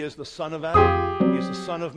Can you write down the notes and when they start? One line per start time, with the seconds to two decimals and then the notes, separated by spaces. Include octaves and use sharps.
0.74 F2 F4 G4 G#4 D#6
1.20 F#3 G3 C4